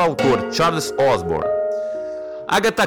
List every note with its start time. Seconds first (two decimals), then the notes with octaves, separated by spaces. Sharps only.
0.19 A#3 F#4 G#4 C5
1.43 D#5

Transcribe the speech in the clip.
autor, Charles Osborne. Agatha